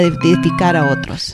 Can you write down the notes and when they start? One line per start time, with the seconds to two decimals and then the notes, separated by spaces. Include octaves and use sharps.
0.04 C3
0.21 C4
0.34 E3
0.49 C#6
0.69 G6
0.82 C#5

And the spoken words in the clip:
edificar a otros.